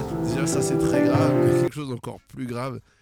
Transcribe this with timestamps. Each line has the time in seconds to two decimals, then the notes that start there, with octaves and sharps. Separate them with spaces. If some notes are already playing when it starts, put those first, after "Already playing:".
Already playing: C2 C3 A3
0.11 E3
0.31 E3
0.52 G3
0.72 E3
0.93 D4
1.14 C3
1.34 F3